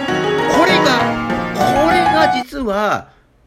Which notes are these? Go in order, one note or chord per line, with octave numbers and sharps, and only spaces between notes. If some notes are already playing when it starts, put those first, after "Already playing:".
Already playing: F2 C#4
D#3 F#3 F#4
G#4
F2 A#4
B4
D#3 F#3 C#5
D#5
A#2 F5
F3
A#2 F#5
G#5
F3 F#5
G#5
F#5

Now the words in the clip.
これが、これが実は、